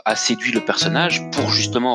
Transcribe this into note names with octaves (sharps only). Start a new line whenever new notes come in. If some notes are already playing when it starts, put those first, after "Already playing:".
F#4
D#4
E3
B3
G#2